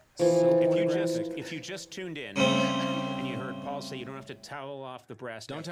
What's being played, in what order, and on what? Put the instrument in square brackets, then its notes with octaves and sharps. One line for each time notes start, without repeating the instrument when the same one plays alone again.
[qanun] E3 F3
[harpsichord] C#3 G3 A3 C4